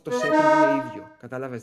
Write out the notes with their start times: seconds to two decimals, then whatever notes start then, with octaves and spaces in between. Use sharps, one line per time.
0.09 B3
0.20 D#5
0.31 D#4